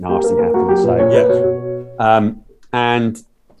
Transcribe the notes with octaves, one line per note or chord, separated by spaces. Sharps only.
A#3 G4
A#3 A#4
A#3 A#4
A#3 F#4
F#3 G4
A#2 B4
A#2 C#5
A#3 B4
B2 C#5
B2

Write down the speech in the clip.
nasty happens so Yeah. um, and